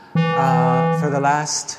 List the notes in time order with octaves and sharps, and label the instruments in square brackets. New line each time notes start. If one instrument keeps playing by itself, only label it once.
[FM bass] E3